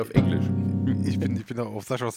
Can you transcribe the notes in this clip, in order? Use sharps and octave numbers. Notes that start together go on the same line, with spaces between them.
G2 C3 F#3 A#3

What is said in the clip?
auf Englisch. Ich bin, ich bin auf Saschas